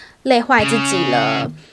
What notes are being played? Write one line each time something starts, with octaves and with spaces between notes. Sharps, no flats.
C#3